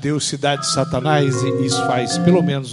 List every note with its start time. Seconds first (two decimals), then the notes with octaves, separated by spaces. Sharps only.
0.56 E3 D#6 E6
1.01 C3 F#4
1.15 A#2 F6
1.33 C4 C#4 A#4 C5
1.71 B4 F5 F#5 D6 F6
2.10 F3 D4 C5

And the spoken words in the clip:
Deus, Cidade de Satanás, e isso faz pelo menos